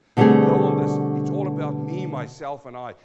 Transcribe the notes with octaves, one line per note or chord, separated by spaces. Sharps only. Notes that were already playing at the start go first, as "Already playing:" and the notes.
B2 D3 G3 A3 C4 G#4